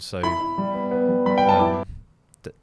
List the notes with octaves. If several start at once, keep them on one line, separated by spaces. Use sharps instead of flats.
E4 B5
E4
G3
B3
B3
G3
G3 B5
G5
B3
A5
E4 D6